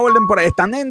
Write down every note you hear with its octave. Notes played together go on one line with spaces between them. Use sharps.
C#6